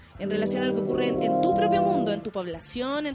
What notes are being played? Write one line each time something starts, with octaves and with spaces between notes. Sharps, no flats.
G2 D#3 G3 B3
G4
C3 D#3 G3 C4 F#4
F4
G2 E3 G3 A#3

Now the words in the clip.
en relación a lo que ocurre en, en tu propio mundo, en tu población, en